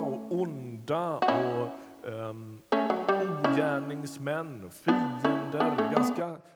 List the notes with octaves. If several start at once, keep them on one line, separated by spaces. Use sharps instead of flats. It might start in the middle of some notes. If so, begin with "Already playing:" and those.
Already playing: A3 C#4
F#4
C#4 E4
A3 C#4
F#3
G3
C#4 E4
B3 D4
C#4 E4
B3 D4
A3 C#4
B3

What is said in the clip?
och onda och um, ogärningsmän, fiender. Ganska